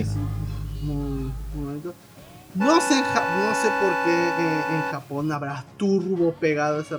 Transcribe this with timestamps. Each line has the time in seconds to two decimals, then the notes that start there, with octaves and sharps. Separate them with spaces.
0.01 G#1 D3
2.60 C#4 B4 A5